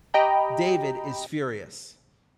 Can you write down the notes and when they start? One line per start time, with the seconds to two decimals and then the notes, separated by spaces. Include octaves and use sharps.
0.14 G4 D#5 G5 A#5 B5